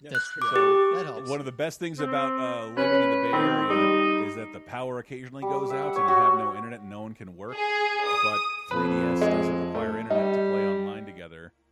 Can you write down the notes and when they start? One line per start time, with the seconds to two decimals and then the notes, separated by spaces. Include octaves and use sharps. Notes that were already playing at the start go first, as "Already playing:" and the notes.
0.15 F#6
0.42 D6
0.56 G4
1.98 C4
2.77 C#4 B4
3.33 D#3 C4
3.70 G3 D#4
5.42 G3
5.54 D6
5.70 E5
5.82 F#5
5.96 C#5
6.08 F#4
6.22 F5
7.52 G#4
8.06 D#6
8.71 F2 B4
9.22 G#3
9.75 A3
10.10 G3 D#4